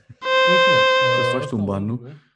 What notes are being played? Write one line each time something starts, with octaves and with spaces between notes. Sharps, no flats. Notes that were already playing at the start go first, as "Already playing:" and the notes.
C5